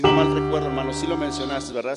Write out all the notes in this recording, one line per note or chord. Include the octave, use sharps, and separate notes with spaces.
D2 G4 A#5 E7 F#7